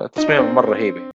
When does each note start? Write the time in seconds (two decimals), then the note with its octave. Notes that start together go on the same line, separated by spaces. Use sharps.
0.18 D#4
0.28 D4
0.38 C4